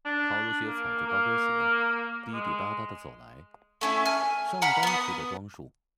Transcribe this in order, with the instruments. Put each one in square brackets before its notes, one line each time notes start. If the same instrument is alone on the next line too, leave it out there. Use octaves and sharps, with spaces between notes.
[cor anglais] D4
A#3
A#3
G#3
[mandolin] A3 C#4 E4
G#5 F6
F#5 A#5 B5 F6
B3 D#6